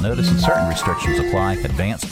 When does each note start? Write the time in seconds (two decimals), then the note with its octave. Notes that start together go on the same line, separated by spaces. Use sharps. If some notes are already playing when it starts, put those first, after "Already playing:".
0.13 F3
0.42 E5 F#5 G5 A#5 C6 F6
0.82 G5 A#5 C#6 D6
1.05 F4 A6 B6 C7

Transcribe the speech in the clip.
notice and certain restrictions apply. Advanced